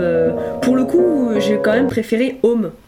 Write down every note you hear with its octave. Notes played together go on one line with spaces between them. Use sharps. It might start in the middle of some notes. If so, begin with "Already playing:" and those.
Already playing: E2 C#5 D#5
D5 E5
A#3
C#5 D#5
C#3 C#5 D#5
A#3 C5 D5
C#3 B4 C#5
F#3 A#4 C5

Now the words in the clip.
euh, pour le coup, j'ai quand même préféré Home.